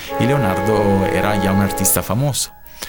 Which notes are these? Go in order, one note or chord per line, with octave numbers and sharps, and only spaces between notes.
E3 C#4 G#4 A4 C#5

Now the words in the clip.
y Leonardo era ya un artista famoso.